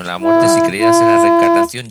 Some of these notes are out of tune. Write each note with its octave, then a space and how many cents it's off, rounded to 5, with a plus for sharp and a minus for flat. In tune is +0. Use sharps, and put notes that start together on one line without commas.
E4 +15
E4 +45